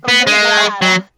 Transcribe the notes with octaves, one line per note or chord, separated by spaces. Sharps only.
B3
G#3
F#3